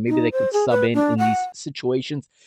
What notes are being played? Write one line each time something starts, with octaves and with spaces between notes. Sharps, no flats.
D#4
C5
G#4
B4
D4
F#5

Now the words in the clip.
maybe they could sub in in these situations.